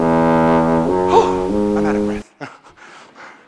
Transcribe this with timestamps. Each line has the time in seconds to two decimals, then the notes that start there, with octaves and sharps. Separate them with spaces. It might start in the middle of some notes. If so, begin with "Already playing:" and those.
Already playing: E2
0.88 F#2
1.50 G#2